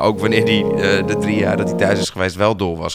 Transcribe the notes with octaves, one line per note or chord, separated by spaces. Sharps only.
F2 C#3 G#3 A#4
F#2 F3 A#3 C#4 C#5
D#5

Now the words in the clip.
Ook wanneer die eh, de drie jaar dat hij thuis is geweest wel door was